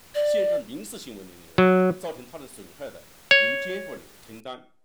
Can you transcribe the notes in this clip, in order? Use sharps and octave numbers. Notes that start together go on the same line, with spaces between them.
D5
F#3
C#5